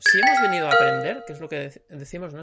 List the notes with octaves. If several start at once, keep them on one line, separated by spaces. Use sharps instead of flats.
G#6 A6
G5 B6
F6
A#4 F5 F6